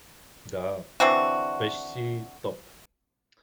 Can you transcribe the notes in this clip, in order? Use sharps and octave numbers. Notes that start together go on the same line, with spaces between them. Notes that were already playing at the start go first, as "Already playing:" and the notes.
D3 E3 C4 F#4